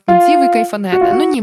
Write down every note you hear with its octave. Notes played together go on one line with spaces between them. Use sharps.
F4
F#4
F4
F#4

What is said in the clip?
кінці ви кайфанете. Ну ні,